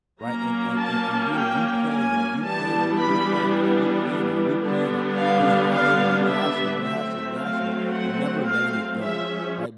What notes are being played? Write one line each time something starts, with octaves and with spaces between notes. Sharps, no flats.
F#3 A#3 C#4 A#5
A5
G5
G#5
E3 G3 B3 D4 A5
B5
D3 G3 B3 D4
F5
F5
E5
F#3 A3 C4 E5
F5
F#5
F5
F3 G#3 C#4 E5